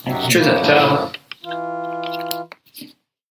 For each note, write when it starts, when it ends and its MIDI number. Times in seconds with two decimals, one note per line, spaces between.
0.09 0.28 42
0.09 0.28 54
0.09 0.28 63
0.09 0.28 66
0.09 0.28 67
0.09 0.28 76
0.37 1.04 42
0.37 1.04 45
0.37 1.04 53
0.37 1.04 57
0.37 1.04 58
0.37 1.04 64
1.44 2.41 52
1.44 2.41 65